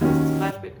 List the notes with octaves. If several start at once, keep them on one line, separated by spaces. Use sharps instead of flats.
D#2 D#3 F#3 C#4